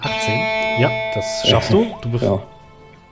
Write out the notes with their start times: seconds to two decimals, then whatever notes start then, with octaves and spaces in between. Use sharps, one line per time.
0.04 E5 A5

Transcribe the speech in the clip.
18. Ja, das schaffst du. Du Ja.